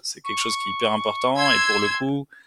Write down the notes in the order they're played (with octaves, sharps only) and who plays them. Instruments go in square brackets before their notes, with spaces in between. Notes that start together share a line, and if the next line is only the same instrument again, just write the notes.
[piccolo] C#6
[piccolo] C6 [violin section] E6 G#6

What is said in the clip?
C'est quelque chose qui est hyper important et pour le coup,